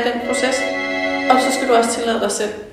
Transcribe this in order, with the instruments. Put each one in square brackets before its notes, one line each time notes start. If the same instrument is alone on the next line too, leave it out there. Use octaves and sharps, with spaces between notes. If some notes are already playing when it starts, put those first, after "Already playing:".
[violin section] C#4 F#4 E5 C7